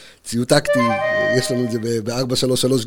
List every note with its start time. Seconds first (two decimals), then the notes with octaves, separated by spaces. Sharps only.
0.67 D5
0.78 C6
0.89 G5
1.00 D#5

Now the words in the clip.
ציוד טקטי, יש לנו את זה ב-433